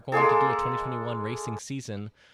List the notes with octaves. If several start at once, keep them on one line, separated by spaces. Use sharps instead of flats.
G#3 A#3 G#4 A4